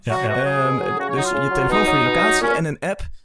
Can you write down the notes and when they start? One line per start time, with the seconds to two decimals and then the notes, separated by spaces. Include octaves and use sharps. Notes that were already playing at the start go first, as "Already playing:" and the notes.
0.09 F#3 F#4
0.28 B2 F#4
0.45 F#3 G#4
0.63 B2
0.80 F#3
0.98 C#3 F#4
1.07 C#5
1.16 F#3 D#4
1.25 F4
1.34 C#3
1.51 F#3
1.69 B2 D#4
1.87 F#3
2.05 B2
2.23 F#3
2.40 A#2 C#4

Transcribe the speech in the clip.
Ja, ja. Um, dus je telefoon voor je locatie en een app